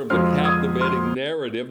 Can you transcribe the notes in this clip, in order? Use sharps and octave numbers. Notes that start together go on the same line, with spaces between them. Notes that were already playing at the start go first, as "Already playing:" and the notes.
F2 F3 G#3 C4 C6 F6
D#6 G#6
C6 F6